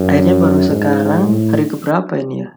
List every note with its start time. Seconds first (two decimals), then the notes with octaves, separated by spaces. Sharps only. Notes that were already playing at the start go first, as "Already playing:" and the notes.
Already playing: F#2
0.69 G#2
1.27 A2